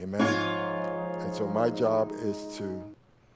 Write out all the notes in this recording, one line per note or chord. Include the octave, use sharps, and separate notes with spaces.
G#2 F3 G#3 D#4 F4 C#5